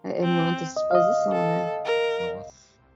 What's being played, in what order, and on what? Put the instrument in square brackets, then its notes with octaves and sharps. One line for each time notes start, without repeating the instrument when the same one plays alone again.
[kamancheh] C4
[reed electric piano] D#5
F5
D#5
[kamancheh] A4
A#4